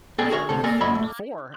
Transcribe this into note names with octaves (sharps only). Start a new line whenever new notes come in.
B3 G#4 A4 D5 G5 G#5
F#4 G#4 A#4 C#5 E5
D2 C3 A4
A#3 A4 A#4 D5 G#5
F#2 A#2 C#5 D#5 E5 B5
A3